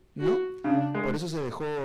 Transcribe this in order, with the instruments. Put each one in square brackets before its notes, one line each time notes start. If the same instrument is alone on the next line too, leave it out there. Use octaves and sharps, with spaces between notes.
[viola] F#4
[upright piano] C#3 [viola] D4
[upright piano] G#3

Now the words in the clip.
¿no? Por eso se dejó